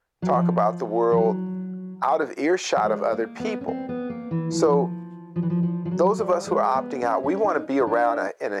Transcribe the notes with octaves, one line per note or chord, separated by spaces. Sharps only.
F#3
F3
F3
F#3
G3
G#3
A#3
B3
C#4
C4
B3
A#3
E3
F3
E3
F3
F3
E3
F3
F3
F3
F#3
G3
G#3
B3
C#4
C#4
D#4
D#4
D4